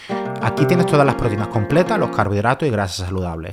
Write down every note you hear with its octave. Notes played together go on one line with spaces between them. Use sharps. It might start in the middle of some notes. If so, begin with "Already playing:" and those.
G3 A#3
C3
G3 A#3
C3
G3 A#3
F3
A#3 C#4
F3
A#3 C#4
F3
A#3 C#4
F3
A#3 C#4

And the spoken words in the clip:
Aquí tienes todas las proteínas completas, los carbohidratos y grasas saludables.